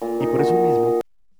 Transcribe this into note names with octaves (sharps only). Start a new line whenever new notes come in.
A#2
D#4
A#2
F#4